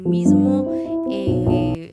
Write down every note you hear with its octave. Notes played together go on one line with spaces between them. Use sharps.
F3
G2
C4
E4
E4
C4
B1
B1